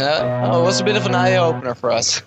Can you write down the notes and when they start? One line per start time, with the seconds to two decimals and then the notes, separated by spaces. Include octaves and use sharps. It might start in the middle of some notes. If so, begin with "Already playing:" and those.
0.19 B2 D#5
0.65 C5
1.09 B3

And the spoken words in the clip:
And that, oh, it was a bit of an eye opener for us.